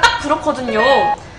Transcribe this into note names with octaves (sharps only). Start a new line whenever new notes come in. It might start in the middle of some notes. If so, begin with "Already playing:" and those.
Already playing: F#5
C#5
D#5
G#5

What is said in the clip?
딱 그렇거든요.